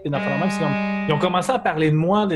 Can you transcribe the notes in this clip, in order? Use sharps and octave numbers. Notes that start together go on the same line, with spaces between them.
G3 G#3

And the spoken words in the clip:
Puis en affaire de même, c'est comme, ils ont commencé à parler de moi, de-